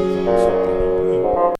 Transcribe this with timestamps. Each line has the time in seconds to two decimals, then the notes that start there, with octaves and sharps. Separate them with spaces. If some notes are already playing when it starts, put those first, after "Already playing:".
Already playing: F#3 C#4 G#4
0.26 A#2
0.50 F#2
1.23 G#2
1.36 F3